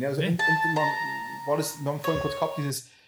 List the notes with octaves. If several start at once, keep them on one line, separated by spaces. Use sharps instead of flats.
A5
A#5
C#5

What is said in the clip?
Ne? Also Nee. ent, ent, man, war das, wir haben vorhin kurz gehabt, dieses